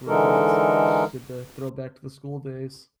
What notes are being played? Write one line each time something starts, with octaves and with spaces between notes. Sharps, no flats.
D3 E3 G#3 D#4 A4 A#4